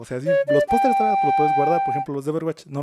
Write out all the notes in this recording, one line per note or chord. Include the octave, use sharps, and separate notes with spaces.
C#5
D5
G5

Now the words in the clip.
O sea, sí, los pósteres todavía los puedes guardar, por ejemplo, los de Overwatch no